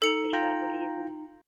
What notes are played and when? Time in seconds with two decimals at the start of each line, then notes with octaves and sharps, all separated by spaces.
0.02 D#4 A4 C#7 F7
0.33 F4 G5 A#5